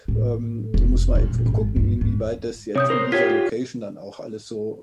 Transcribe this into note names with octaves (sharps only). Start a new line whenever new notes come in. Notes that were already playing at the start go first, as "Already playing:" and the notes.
A2
F1
A#2
G#1
G2
G#2
C3 C#5 D#6 G6
A#4 C5
F4 G4 C#5 G#6 B6